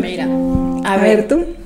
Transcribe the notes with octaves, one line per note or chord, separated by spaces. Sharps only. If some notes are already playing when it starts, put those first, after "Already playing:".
F3 C4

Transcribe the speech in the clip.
Mira. A, ver, tú.